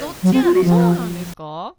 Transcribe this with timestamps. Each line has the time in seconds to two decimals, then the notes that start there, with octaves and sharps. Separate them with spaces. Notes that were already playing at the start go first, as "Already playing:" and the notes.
0.23 F#3
0.34 C4
0.44 F4
0.54 F#4
0.65 F3